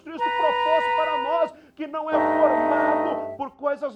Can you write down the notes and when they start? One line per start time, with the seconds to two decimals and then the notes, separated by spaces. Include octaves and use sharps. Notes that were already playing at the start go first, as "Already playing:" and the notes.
0.18 B4 A#5
2.12 G2 A3 D4 D#4 D#5 E5